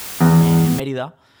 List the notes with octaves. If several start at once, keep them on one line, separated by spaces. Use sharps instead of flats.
E2